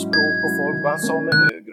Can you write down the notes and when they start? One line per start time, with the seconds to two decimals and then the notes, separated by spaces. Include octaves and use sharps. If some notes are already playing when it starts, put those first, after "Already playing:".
Already playing: G#2 F#3 C#4 E4
0.13 G#2 G#6
0.44 F#3 C#4 E4
0.72 D#3
1.02 A#3 C#4
1.32 D#3 F#6